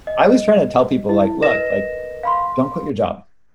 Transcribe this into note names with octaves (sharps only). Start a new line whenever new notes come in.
D#5
E4
A#4 B4 D#5 A#6 E7
F5 B5 C6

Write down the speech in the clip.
I was trying to tell people like, look, like, don't quit your job